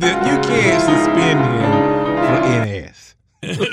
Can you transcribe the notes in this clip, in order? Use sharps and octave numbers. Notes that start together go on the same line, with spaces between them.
C#2 F#4
F4
C#3 F#4
F4
C#2
E4
F3 F4
C#2 D#4
E4
C#3 F4
F#4
C#2 F4
C#3 D4
D#4
C#2
E3 D#4
F4
E4
C#2
F4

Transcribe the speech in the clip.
do- You can't suspend him for NS.